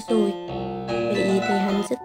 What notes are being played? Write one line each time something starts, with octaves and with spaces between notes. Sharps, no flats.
F3
C2
A#2 G#5 A#5
A5 B5
G#3
E5 F#5
F3 D#5 F5